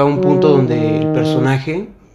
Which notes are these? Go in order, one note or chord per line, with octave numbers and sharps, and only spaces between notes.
F#3
D#3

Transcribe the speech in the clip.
a un punto donde el personaje